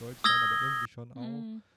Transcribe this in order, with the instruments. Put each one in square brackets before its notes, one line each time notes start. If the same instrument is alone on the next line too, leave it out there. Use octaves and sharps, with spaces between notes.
[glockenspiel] D#6 E6 G#6 A#6 G7